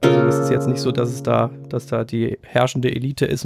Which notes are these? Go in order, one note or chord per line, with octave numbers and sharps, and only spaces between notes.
C#3 A#3 F4 A4